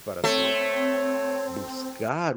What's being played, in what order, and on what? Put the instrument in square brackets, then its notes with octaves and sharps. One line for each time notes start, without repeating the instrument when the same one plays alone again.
[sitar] A3 [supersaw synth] C4 [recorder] C#5